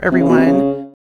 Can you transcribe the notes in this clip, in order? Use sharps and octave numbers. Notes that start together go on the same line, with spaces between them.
C3
C#3
B2
C3
C#3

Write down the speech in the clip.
everyone,